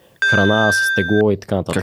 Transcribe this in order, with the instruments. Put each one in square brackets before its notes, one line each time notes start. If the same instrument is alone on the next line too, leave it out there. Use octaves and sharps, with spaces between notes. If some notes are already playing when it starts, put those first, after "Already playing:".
[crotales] G6